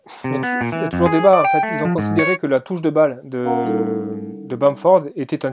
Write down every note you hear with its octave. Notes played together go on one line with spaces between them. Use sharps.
C3
B3
A#2
E3
F2
G#4
D5
G5
A3
F3
G#2
C#5
C#4 A#4 F5 F#5 A#5
G3 D#4 E4 A4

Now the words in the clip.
il, y a, toujours débat. En fait, ils ont considéré que la touche de balle de, de Bamford était un